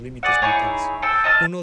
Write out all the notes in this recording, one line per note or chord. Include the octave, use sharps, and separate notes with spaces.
G#4 D5 F#5
D#4 E4 G#4 C#5
A4 G5 E6
F4 D#5 A5